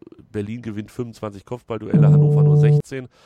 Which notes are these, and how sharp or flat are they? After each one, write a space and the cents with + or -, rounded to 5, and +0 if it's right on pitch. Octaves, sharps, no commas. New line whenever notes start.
D3 +10